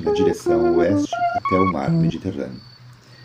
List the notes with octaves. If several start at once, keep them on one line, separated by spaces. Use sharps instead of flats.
G#4
F4
D4
F5
C#6
E3